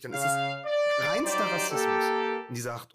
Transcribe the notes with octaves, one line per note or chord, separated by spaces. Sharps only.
C#3 F5
D5
F#3 G3 D#4 G4 C5 D5
A#3 G4 A4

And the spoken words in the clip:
Dann ist es reinster Rassismus in dieser Acht.